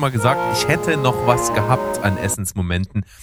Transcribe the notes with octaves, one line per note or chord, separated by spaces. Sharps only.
F3 A#4
A#2 A#4
A#2 G#4
G#3
F3
A#2
A#2 F4
G#3 D#4
F#3
B2
B2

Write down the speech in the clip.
mal gesagt, ich hätte noch was gehabt an Essensmomenten.